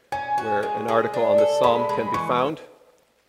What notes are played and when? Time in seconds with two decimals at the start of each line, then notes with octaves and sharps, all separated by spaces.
0.12 C#4 G#5
0.38 F#4
0.63 G#3
0.88 G#3
1.14 D4
1.38 A4
1.64 G#3 B5
1.89 G#3
2.14 E3 C#6